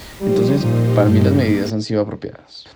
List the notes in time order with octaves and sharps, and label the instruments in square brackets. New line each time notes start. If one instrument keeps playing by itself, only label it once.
[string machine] F3 D#4 G4 C5 D#5 [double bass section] G3
[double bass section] A#2
[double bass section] G2 [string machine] C3 G3 A#3 D#4